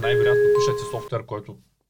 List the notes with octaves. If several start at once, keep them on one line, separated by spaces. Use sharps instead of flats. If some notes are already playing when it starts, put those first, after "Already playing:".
G#4
G#4
C6